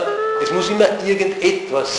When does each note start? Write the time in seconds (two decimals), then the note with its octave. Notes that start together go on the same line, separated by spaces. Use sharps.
0.06 G#4
0.17 A4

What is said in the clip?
Es muss immer irgendetwas